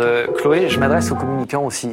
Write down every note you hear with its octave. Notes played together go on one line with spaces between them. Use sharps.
F4 F#4 G#4 A4 B4 C5
F#2 F3 G3 A#3 D#6 G#6
F#5 G5 C6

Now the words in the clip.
Euh, Chloé, je m'adresse aux communicants aussi.